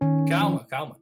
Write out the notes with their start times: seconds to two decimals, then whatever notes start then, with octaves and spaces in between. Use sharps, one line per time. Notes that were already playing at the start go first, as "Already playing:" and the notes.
0.01 D#3 C#4
0.41 F3